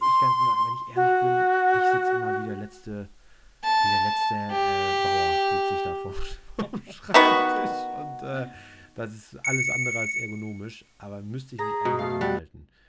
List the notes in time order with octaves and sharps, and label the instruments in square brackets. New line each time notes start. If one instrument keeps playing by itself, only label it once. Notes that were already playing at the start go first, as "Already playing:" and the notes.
[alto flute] C6
F#4
[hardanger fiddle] A5
G4
[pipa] D#3 B3 F#4
[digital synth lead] C#7
[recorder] G#4 [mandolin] A#5
[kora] B2
[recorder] A3 [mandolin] F5
[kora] G3 [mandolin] F#5